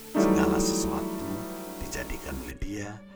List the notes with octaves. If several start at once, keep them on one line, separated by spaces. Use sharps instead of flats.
E3 F#3 G3 A3 D#4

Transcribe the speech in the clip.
Segala sesuatu dijadikan oleh dia